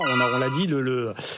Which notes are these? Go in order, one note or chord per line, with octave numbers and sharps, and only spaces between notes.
B5 D6 D#6 F6